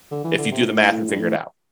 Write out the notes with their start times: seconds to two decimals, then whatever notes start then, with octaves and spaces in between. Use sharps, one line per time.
0.11 D3
0.24 E3
0.38 D3
0.51 C3
0.65 A2
0.92 A2
1.08 G2
1.19 A2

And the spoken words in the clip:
if you do the math and figure it out.